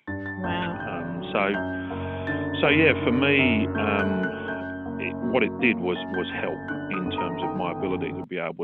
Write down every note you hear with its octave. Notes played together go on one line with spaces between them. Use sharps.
G2 A6
A6
A1 G6
F#6
D3 G6
F#3
F#2 G6
F#1
D3 A6
F#1
D3
F#2
A3 G6
F#6
F#2
F#6
F#2 G6
F#1
F#3
A#3
F#2 A6
G6
G1 A6
D3 F#6
D#6
G1
A#5
D#3 G5
F#2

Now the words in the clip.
Wow. Um, so, so yeah, for me, um, it, what it did was was help in terms of my ability to be able